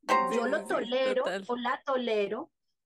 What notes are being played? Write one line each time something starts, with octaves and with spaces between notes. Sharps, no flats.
F#3 G4 C5 A#5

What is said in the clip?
yo lo tolero o la tolero